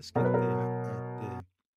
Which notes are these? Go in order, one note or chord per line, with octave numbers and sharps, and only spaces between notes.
B2 F#3 A#4 B4
A#4